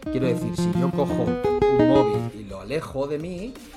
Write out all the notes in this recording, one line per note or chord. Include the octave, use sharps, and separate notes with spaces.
D#4
F3
F3
F3
F3
F3
D#4
B3
G#4
G#4
D#4
G#4
A#2